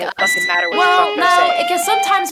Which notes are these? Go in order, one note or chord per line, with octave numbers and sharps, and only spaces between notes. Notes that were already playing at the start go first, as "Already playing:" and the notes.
B6
G#4
F5
G5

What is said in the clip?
it won't fucking matter what well, the fuck they're no, because sometimes